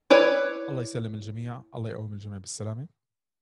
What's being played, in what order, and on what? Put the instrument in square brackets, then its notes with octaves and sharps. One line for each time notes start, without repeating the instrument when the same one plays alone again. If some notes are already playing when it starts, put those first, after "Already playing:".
[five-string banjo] E4 B4 C#5 D5